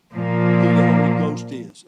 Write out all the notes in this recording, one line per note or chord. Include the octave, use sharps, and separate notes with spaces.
A#2 F3 A#3